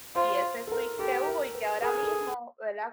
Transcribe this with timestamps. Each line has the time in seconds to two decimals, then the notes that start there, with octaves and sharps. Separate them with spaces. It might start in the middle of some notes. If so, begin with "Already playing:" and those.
0.15 F4 C5
0.67 A4
0.72 A#4
0.99 G4 A4
1.27 A#4
1.55 B4
1.82 G#4 A#4
2.03 A4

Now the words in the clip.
Y ese switch que hubo y que ahora mismo, ¿verdad?